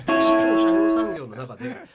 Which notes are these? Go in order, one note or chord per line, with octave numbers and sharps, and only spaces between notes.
E4 C#5